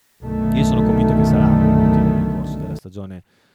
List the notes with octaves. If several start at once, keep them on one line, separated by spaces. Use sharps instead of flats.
B1 F#2 D3 D#3 A3